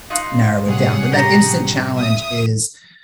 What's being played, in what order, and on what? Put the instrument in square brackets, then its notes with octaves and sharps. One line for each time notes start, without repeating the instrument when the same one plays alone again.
[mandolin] D#4 F4 F#6
[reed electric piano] A2 C3 G3 [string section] G#4 C#5 F#5
[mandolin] G4 G5 A#5
[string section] E5 D#6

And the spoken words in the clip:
narrow it down. But that instant challenge is